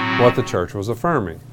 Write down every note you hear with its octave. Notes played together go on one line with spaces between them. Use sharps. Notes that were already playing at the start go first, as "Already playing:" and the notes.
Already playing: A2 F#3 C4 F#4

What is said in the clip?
what the church was affirming.